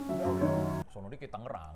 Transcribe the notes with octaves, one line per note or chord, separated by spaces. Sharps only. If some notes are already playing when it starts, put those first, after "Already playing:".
Already playing: C#4
F#3 E5
F#2
D#3 C#5
F#3